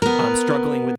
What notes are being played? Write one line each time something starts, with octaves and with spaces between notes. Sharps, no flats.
B3 A#4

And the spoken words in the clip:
um, struggling with